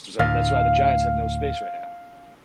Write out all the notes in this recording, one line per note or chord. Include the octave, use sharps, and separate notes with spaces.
D2 A2 F5